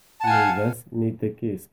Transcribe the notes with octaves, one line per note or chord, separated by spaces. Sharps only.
F5 F#5 G#5 A5